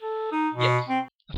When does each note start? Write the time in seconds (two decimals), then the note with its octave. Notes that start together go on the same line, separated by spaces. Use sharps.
0.01 A4
0.32 D#4
0.54 B2
0.89 C4